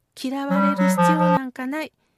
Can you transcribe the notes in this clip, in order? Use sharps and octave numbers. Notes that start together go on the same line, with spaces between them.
F#3
G3
F#3
F3
F3